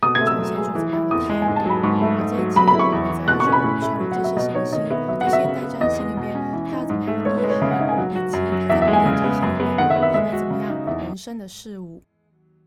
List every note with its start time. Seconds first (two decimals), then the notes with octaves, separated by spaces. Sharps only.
0.03 B2 D#6
0.15 G#6
0.20 A3
0.27 E6
0.39 F#3
0.57 G#4
0.75 E3
0.93 E4
1.11 E2 D#6
1.29 G#3
1.42 G#5
1.48 G#2
1.56 A5
1.66 F#3 B5
1.83 G#2 C#6
2.02 A3
2.20 G#2
2.38 F#3
2.56 F#3 B5
2.68 B5
2.74 E4
2.79 C#6
2.92 E2
3.10 E3
3.28 B2 F#6
3.40 C#6
3.47 C#4
3.52 B5
3.64 A2
3.82 A3
4.00 F#3
4.12 F#5
4.18 F#4
4.24 E5
4.37 B2 D#5
4.54 D#4 C#5
4.72 D#3 D#5
4.91 B3 E5
5.08 F#3 E5
5.21 F#5
5.27 F#4
5.33 E5
5.44 C#3
5.62 B3
5.80 E2 D#5
5.99 G#3
6.17 B2
6.35 C#4
6.53 E3
6.72 D#4
6.90 G#2
7.07 A3
7.25 G#2 C#5
7.37 B4
7.44 G#3
7.50 C#5
7.61 C#3 E5
7.71 F#5
7.80 D#4 E5
7.89 G#5
7.98 F#3 F#5
8.16 F#4
8.33 F#2
8.52 F#3
8.69 E2 E5
8.82 E5
8.88 G#3
8.93 G#5
9.06 C#3
9.24 B3
9.43 F#2
9.60 B3
9.78 D#3 F#5
9.90 E5
9.96 B3
10.02 E5
10.14 G#3 E5
10.33 F#4
10.50 C#3
10.68 D#4
10.87 E2 E5